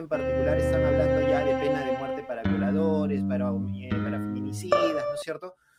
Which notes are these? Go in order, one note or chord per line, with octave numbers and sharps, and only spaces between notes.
D#2 B2 C4
G2
G#2
D5